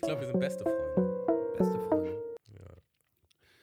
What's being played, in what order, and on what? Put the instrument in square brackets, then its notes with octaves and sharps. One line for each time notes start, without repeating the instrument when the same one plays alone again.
[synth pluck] E4 [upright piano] C#5
[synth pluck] F#3 [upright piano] C5
[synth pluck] E4 [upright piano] C5
[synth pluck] F#3 [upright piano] B4
[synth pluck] E4 [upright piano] A#4
[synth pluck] F#3 [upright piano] A4
[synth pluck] D#4 [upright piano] A#4